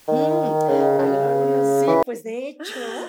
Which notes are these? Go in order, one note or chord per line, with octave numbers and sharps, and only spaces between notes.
D#3
C#3
C#3
E3